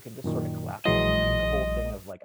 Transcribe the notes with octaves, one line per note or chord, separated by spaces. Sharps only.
F#2 A#2 D#3
A#1 E3 F#3 G#3 D#5 C6 D#6